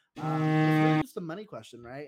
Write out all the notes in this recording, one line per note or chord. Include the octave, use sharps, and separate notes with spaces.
D#3